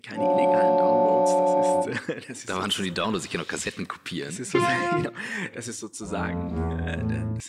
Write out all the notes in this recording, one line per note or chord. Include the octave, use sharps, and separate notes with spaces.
F3 F#3 D4
F4
F2
E2
A2